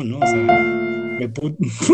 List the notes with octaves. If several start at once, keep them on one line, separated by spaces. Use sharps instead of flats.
A#2 F5
A3 F5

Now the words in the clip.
¿No? O sea, me,